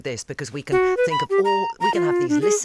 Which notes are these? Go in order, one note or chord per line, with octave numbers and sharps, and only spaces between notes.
F#4
B4
B5
G4
A#5
A#5
F4
D4
G#4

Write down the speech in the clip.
this because we can think of all. We can have these lists